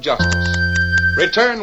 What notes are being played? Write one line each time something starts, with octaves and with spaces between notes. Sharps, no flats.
F2 G6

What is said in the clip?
justice. Return